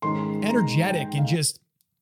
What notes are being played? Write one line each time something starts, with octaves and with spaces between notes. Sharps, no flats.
G#2 D#3 G#3 C#4 C6
A#5
G5
F5